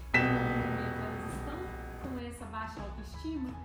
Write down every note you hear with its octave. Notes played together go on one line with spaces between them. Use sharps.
D#1 B2 B6 E7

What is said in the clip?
que em algum momento elas estão com essa baixa autoestima